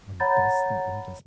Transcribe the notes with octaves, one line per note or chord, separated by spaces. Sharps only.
C#5 F#5 A#5 B5 G6 A6